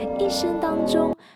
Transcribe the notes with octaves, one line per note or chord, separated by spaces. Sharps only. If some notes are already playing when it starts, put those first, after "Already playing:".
Already playing: F2 D3 G3 A#3
D4
E2 B2 G#3 C#4